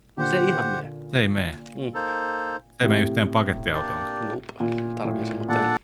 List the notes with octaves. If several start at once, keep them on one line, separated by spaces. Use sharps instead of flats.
A#2 D3 G4 C5 F#5
A#3 D#4 A4 C5
A2 C3
A#3 D4 G4 D5
A#2
A2
A#2 D4 A4 D5 F#5